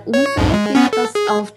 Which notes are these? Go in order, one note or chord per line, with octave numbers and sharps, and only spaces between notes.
C#5
B1 F2 G#2
G#3
B3 C#4
A4
G#4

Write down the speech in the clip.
Umfeld, wie hat das auf